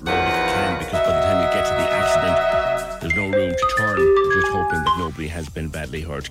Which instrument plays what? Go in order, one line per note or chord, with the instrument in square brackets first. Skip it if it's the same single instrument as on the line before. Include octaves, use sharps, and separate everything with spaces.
[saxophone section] E2 D#3 F3 F#3 B4 F#5
F#3 D#5 E5
[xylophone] C7
C5
D#6
A6
G4
D6
G#6
G#5
F#6
C6